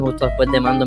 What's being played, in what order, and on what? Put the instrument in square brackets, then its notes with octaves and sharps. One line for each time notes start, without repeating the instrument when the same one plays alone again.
[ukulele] D#4
D#5 E5
C#4 B5
D4 G#4 D5 G5